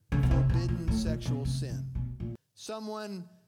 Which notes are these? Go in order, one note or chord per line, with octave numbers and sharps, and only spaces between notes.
C#3
B2
C3
B2
A#2
A2
A#2
B2
C3
C3
B2
A#2